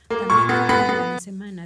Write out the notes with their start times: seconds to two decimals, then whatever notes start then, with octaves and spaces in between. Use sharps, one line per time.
0.10 A#3
0.30 A#2 C#6
0.49 B3
0.69 B3 B5
0.89 B3